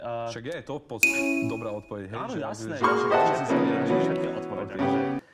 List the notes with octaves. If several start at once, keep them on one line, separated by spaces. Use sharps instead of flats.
C#4 E4 D#7
A#3 F#4 G#4 C6 C#6 F6
G4 C5 D#5 E5 F#5 A5
C#3 F3 A#3 B3 C#4 D#4
E3 F#3 B3 C#4
C#3 B3 G4